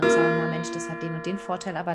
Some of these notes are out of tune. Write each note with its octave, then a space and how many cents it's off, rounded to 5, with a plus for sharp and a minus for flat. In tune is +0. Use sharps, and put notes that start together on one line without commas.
A#3 +0 F4 -45